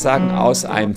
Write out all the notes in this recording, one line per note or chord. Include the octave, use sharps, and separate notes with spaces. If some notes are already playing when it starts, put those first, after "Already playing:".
Already playing: B2 G#3 D#4
F#3
D#3 A3 E4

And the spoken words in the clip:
sagen aus einem